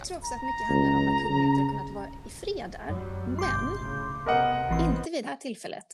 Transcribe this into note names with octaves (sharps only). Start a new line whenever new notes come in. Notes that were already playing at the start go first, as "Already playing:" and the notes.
A#5
C#2
C#3
F#2 F#3 G3
G1 C#2 B2 C6 D6 G6
A2 C#3
C3 B3 A#4 D#5 F#5
A1 E3 B3 C4 C6